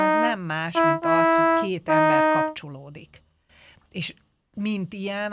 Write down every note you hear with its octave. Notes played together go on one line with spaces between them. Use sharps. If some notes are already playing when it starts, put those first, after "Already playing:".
Already playing: D#4
E4
E4
D#4